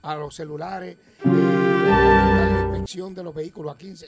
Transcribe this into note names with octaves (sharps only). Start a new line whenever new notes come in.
C#3 F#3 F4 G4
B1 F#2 G3 A#4 B4 A5